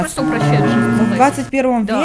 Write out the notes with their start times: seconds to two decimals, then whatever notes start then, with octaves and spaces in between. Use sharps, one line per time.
0.18 D#3
0.29 G#2
0.41 D3
0.52 C#3
0.64 A#2